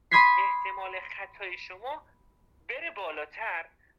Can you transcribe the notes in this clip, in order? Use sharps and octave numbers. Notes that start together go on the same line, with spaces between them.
B5 C6 D#6 G#6 B6 C7